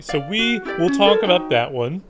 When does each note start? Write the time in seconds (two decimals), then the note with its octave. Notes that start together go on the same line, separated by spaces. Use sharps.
0.09 D5 F5
0.39 F#4
0.65 E4 G4 D5
0.87 C#4
1.06 A4 A#4 C#5
1.24 D#4 F#4 G5